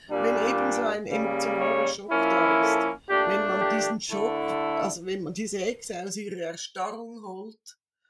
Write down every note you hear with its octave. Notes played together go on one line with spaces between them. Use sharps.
A#2 G3 D4
C#3 G3 A#3
C#5
F3 A#3 C#4 E4
A4
A#2 A3 D4 G4
G4
D3 A3 E4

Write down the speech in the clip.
wenn eben so ein emotionaler Schock da ist. Wenn man diesen Schock, also wenn man diese Exe aus ihrer Erstarrung holt